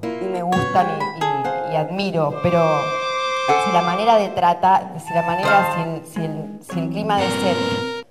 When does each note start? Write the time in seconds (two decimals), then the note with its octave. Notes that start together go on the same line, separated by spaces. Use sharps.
0.03 A#3 E4 F4
0.52 C#3 B3 C#5
0.76 G#3 G4
1.00 B5
1.21 G#4 A4
1.44 C5 F5 F#5
2.35 C5 D6
3.48 A4 F#5 G#5
5.05 A5
5.43 D#3 C5 F5
6.16 G#3
6.70 E3 F#3 C4 C#5
7.18 G2 A#2 B3 A#4 F#5